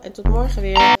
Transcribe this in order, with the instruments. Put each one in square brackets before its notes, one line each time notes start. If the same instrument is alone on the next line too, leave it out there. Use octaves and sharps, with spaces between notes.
[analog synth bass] F#1
[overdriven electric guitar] B3 A#5